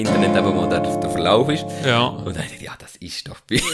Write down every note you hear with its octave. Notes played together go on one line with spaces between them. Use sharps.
F2 G#2 D3 C#4 F4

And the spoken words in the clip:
Internet, eben, wo der, der Verlauf ist. Ja. Und dann dachte ich, ja, das ist doch bei